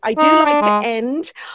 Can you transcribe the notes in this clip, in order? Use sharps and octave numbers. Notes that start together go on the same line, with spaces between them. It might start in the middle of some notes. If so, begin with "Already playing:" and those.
D#4
D4
G#3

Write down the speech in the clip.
I do like to end